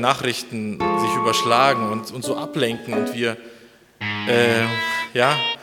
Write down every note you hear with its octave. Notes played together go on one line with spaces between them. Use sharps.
F3 G#3 F4 A4 C#6
D4
G#5
B3 C#4 G#4 D#5 E5
G#2
E4
A#4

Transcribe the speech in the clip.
Nachrichten sich überschlagen und, und so ablenken und wir, äh, ja,